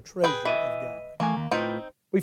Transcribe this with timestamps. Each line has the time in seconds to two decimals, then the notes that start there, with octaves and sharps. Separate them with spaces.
0.24 G#4 B4 G5
0.45 E3 B4 D#5 E5
1.20 E3 A3 A#3 G#5
1.37 D#2
1.51 A2 C4 D#4 F4 B4 G5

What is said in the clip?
treasure of God. We